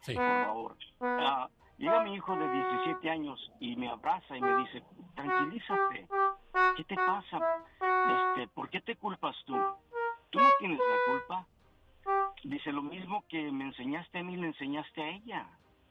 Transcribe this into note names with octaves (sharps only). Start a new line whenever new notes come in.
B3
B3
E4
F#4
G4
F#4
G4
G4
F#4
F#4
E4
F#4
G4
A#4
C#5
B4
G4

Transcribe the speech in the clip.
por favor. Ah, llega mi hijo de 17 años y me abraza y me dice, tranquilízate, ¿qué te pasa? Este, ¿por qué te culpas tú? Tú no tienes la culpa. Dice lo mismo que me enseñaste a mí, le enseñaste a ella.